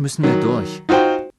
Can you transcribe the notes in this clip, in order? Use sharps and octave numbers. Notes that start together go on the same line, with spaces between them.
D#3 F#3
D#4 F4 F#4 C5 G5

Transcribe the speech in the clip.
müssen wir durch.